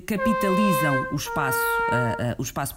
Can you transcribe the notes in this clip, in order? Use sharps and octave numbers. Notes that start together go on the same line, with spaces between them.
C5
A#4